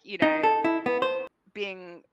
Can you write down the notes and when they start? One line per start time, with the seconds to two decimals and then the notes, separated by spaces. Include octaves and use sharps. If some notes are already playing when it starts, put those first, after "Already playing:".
0.22 D#4
0.43 A4
0.64 E4
0.86 B3
1.02 C5